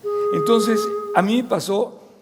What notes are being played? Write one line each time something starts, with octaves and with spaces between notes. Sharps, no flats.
G#4